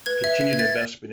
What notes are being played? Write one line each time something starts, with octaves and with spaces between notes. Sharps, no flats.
B4 G#6
E5
E5
G#6
E5 A6